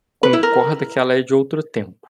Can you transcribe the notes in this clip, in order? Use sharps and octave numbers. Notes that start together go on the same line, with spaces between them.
B4
E4
A#4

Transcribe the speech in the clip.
concorda que ela é de outro tempo.